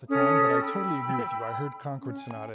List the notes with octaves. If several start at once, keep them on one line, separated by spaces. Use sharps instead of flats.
C#4 A4 D#6
G5 B5 E6
C#4
G#5